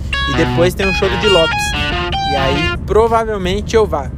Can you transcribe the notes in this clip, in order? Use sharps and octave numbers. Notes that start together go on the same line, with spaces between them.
C#5
B2
G#5
A#2
A#4
G#5
D3
F3
G5
F3
F4